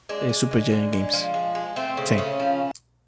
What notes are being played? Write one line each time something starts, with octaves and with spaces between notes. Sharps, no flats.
G#3 D4
G#3
G#3
D3
G#3
F3
G#3
G#3
A3 C4
C#3
C#3 C#4
F3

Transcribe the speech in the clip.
es Super Giant Games. Sí.